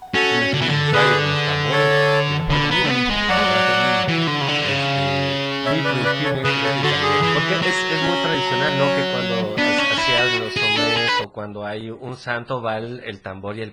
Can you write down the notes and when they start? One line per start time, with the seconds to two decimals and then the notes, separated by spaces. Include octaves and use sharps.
0.14 C#4 F#4 A4
0.54 D3
0.61 E3
0.69 D3
0.88 A4
0.93 D3 G#4 B4
1.72 A4 C#5
2.50 D3
2.71 B3
2.85 A3
2.90 B3
3.09 G#3
3.29 F#3 D5 F#5
3.37 G#3
3.45 F#3
4.08 E3
4.27 D3
4.41 C#3
4.48 D3
4.68 C#3
5.66 C#5 E5
5.85 B4 D5
6.05 B4 D5
6.24 A4 C#5
6.44 C#3 G#4 B4
6.63 A4 C#5
6.83 D3 F#4 A4
7.03 G#4
7.23 E3
7.62 F#3
8.01 C#4
8.79 C#4
9.58 B3 D4
9.78 C#4
9.98 E4
10.17 F#4
10.57 G#4
10.76 D4 A4
10.97 G#4
11.08 B4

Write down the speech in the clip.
un, un, ensayo con los tambores y la flauta muy bonito, la verdad fue muy este muy productivo este este taller. Porque es, es muy tradicional, ¿no? Que cuando hacían los somés o cuando hay un santo va el, tambor y el